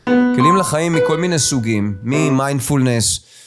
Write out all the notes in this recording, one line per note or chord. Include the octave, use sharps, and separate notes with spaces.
B3
C6
B4
C3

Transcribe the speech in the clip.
כלים לחיים מכל מיני סוגים, ממיינדפולנס,